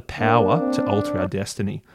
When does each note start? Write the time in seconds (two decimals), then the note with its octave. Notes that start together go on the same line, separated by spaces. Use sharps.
0.19 A#3 D4
0.59 C4